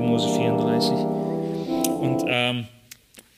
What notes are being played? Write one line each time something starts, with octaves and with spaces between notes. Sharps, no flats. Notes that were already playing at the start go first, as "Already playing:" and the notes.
Already playing: E2 E3 G3 A#3 D4
E2 D3 F3 C4 E4
C4 E4